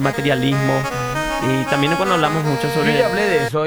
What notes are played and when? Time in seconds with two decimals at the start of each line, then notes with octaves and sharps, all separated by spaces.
0.03 G#3
0.13 A#3
0.51 G#3
0.84 C#4
0.90 B3
1.15 D#4
1.30 C#4
1.41 D#4
1.66 C#4
1.85 C#4
2.04 B3
2.23 G#3
2.43 A#3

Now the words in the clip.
materialismo. Y también cuando hablamos mucho sobre... Yo ya hablé de eso